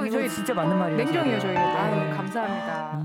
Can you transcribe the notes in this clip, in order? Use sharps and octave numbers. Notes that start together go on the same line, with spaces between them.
E3 D#4
D4 B5
C4 F#5
F#4 A5
G4 D#5 D#6
A#3 D5 G5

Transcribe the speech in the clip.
그 저희 진짜 맞는 말이라서. 냉정이에요, 저희. 네. 아유, 감사합니다.